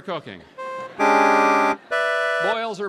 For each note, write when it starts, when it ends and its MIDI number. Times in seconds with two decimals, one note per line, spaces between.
0.58 0.86 72
0.99 1.72 56
0.99 1.72 61
0.99 1.72 62
0.99 1.72 67
0.99 1.72 68
0.99 1.72 86
1.91 2.52 71
1.91 2.52 74
1.91 2.52 76